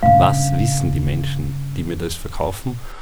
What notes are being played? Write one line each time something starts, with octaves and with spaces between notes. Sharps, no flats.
G2 C#3 F5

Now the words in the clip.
was wissen die Menschen, die mir das verkaufen